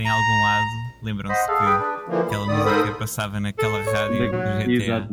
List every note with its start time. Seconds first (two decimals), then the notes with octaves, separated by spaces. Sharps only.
0.05 A#5
1.29 C5 D#5 F#5 B5
1.48 G#4 A4 F5
1.66 B4 G5 B5
1.80 D4 B4
2.08 D3 E3 F3 A#3
2.30 B5
2.48 D3 D#3 D5 D#6
2.65 G#2 A4 A#4 C5 B5 D#6
3.58 A4
3.87 C#5
4.32 F#3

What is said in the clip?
em algum lado, lembram-se que aquela música passava naquela rádio do GTA. Exato,